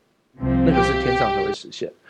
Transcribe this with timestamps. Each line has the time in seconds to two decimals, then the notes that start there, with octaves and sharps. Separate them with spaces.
0.39 C2 C3 F3 C4
0.72 G4
1.06 G4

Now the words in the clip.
那个是天上才会实现。